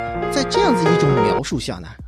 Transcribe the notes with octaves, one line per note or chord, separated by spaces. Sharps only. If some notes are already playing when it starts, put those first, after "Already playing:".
Already playing: A#2 F5
F3
G#4
F3
A#4
F3
B2 G#4
F#3
A#4